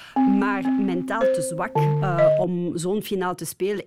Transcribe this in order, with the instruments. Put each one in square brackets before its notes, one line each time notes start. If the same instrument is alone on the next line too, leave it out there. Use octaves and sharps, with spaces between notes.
[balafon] C4
C4
C5
D3
D#5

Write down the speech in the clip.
Maar mentaal te zwak uh, om zo'n finaal te spelen.